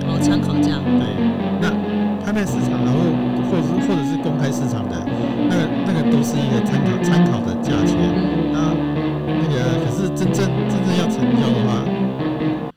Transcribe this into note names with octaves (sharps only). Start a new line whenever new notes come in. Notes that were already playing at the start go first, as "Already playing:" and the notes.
Already playing: F#2 C#3
D4
D4
B3
A#3
G3
G#3
G#3
C2 B2
C#4
C2 A#2 C#4
C#4
D4
C#4
C#4
A#3
A3
G#3
G3
F#3
F3
D2 D3 E3
F3
F3
F#3
E3
E3
D#3
D#3
E3
C2 C3 E3
G#3
A3
B3
A#3
A3
A#3
G#3
G3
D#3
D#3